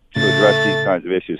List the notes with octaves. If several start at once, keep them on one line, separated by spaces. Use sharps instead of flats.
A2 C#3 A3 A6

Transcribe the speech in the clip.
to address these kinds of issues?